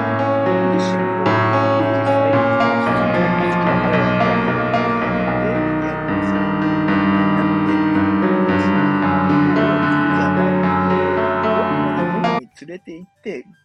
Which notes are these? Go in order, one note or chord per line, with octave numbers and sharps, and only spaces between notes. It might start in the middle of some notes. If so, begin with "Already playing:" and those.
Already playing: A2 A#3 C#4
C#4
F#3
F#3
F#3
A2
C#4
A2
C#4
A#2
A#3
B1
F3
F3
B1
B1
A#3
B1
A#3
B1
B1
D#3
D#3
G2
D#3
D#3
G2
D#3
D#3
D#3
G2
F#3
G2
D3
F#2
D3
A3
D3
F#2
F#3
F#2
F#3
A3
A3
D3
F3
A#3